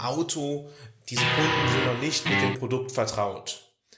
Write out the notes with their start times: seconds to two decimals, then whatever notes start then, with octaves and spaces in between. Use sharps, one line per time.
1.18 B2 D#3
2.26 E2 G2